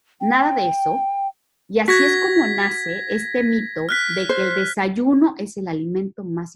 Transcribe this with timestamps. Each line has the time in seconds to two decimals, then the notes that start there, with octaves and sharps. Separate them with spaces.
0.20 G5
1.88 F#4 G#6 A#6 B6
3.89 F6 F#6 B6
4.29 C5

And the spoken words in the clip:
nada de eso. Y así es como nace este mito de que el desayuno es el alimento más